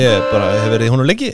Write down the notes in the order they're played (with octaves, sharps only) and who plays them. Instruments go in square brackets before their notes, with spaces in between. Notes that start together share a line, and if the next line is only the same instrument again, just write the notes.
[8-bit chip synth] D4 C5 E6